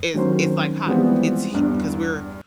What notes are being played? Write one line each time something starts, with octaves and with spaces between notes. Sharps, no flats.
D#3 F#3 C4 C#4 C5
E3 F3 G3 G#3 B3 C4
E2 G2